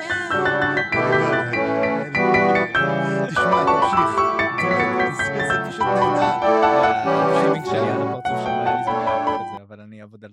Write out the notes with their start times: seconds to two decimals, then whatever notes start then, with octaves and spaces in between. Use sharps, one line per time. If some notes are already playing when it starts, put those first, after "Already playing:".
Already playing: G6 B6
0.10 F#6 A6
0.30 C#3 G3 D4 F#4 E6 G6
0.45 F#6 A6
0.62 F#6 A6
0.77 G6 B6
0.91 B2 A3 E4 G4 B6 D7
1.12 G6 B6
1.32 F#6 A6
1.52 E3 A3 C#4 B6 D7
1.83 B6 D7
2.15 E3 G3 B3 F#4 B6 D7
2.34 B6 D7
2.55 A6 C#7
2.75 C#3 E3 G3 E6 G6
3.36 A3 C#4 F#4 B4 D5 D6 F#6
3.52 B5 D6
3.67 A5 C#6
3.82 G5 B5
3.93 E6
3.97 A3 E4 G4 B5 D6
4.18 C#6 E6
4.39 A6 C#7
4.58 A2 F#3 B3 F#4 C#5 B6 D7
4.71 B6
4.80 A6 C#7
4.99 G6 B6
5.19 C#3 F#3 A3 G6 B6
5.39 A6
5.50 E6 G6
5.80 B2 G3 D4 F#4 G5 B5
6.02 G5 B5
6.22 F#5 A5
6.42 A3 E4 A4 D5 G5
6.63 F#5 A5
6.83 F#5
7.04 E3 G3 C#4 G4
7.64 A2 G3 C#4 F#4
8.25 B2 F#3 A3 F#5
8.46 G5
8.66 F#5 A5
8.86 A3 D4 A4 C#5 G5 B5
9.07 G5 B5
9.27 G5 B5